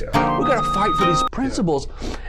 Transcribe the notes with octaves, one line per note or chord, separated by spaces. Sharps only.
D3 F3 A#3 D#4 G4 F5
C6
D#6
D#6
C4 D#4 A#4 D#5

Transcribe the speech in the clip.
Yeah. We got to fight for these principles, yeah.